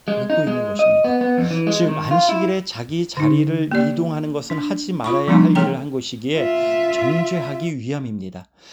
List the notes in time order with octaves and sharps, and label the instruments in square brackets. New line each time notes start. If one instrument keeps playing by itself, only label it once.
[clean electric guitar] G#3
D#4
G#3
D#5
B3
B3
F2
E3
G#3
D#3
F4
E4
[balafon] D3 D#4
A#3 G4 D5
D4
F4 B5 C#6
F3 G3 A#3 C4 D4 D#4
E3 A3 A4 C#5 G5 A#5
[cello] F4 E5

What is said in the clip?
묻고 있는 것입니다. 즉, 안식일에 자기 자리를 이동하는 것은 하지 말아야 할 일을 한 것이기에 정죄하기 위함입니다.